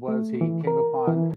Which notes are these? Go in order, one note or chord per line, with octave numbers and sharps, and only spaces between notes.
A3
E3
A#4
E3